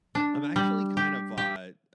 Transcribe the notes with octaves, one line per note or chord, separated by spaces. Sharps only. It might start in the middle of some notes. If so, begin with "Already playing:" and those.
D4
G3
G4
G4